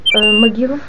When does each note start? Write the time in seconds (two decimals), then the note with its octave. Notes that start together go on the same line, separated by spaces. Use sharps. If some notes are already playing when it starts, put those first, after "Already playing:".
0.06 G7
0.11 D7
0.16 G7
0.21 F7